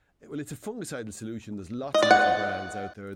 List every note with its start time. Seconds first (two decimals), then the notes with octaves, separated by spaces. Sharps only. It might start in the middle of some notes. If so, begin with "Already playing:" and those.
1.94 D#5
2.03 D5
2.11 F#5